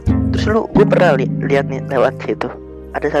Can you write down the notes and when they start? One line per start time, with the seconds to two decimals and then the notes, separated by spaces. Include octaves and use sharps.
0.07 D#2 G#2 A3 C4
0.75 D#3 F#3 G#3 C#4